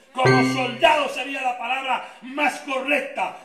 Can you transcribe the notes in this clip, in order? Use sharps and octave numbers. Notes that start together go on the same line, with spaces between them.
C3 G4 C7 C#7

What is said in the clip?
Como soldado sería la palabra más correcta.